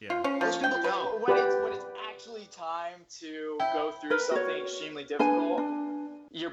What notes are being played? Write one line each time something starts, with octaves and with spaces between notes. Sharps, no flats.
F4
C#4
F3
G5
B4
G4 B4 D5 F#5 G5
E4 G5
A#4 B4
F#4 C#5
D4 B4 G#5
D4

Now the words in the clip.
yeah, most people don't. When it's when it's actually time to go through something extremely difficult, you're